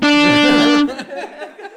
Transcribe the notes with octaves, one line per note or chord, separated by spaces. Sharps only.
D4